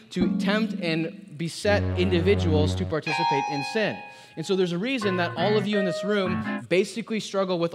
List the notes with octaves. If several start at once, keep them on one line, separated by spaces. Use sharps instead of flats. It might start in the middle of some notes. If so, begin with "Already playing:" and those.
F#3 G#3 A#3 C#4
F#2
C5 G5 G#5 A#5
A#2 C#3 F4 B4 C6
C3 F#3 G3 A3 A#3
D#5
B1 G2 D3 A3
G#3 C4 D4 E4 F4